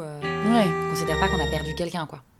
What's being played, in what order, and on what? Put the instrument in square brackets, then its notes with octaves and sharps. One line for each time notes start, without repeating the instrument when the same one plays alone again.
[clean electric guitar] E2 C#4 [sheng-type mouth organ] G4
[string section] C#2 A#4 A#6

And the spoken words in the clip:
Euh, Ouais, ils considèrent pas qu'on a perdu quelqu'un, quoi.